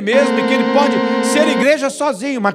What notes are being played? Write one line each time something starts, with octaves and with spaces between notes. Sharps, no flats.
A3 A#3 C4 A#4 C5 F#5